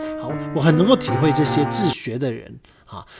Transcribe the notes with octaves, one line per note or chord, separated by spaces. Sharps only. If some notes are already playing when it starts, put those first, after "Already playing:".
Already playing: D#4
D3
B3
C3
A#2